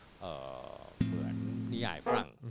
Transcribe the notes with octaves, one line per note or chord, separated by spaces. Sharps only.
A2 F3 C4
A#3 B3 G#4